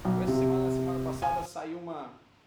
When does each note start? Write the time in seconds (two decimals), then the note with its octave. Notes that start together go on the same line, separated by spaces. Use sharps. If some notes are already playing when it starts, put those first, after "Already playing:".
0.05 B1
0.28 C3
1.22 G#5